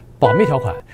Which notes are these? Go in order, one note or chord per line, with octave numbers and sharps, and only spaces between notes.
B4